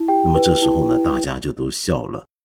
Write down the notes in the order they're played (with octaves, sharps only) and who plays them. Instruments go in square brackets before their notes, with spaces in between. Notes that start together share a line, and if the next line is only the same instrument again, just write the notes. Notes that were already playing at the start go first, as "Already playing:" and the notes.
Already playing: [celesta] E4
G4 G5
B4
E4
E4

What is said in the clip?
那么这时候呢，大家就都笑了。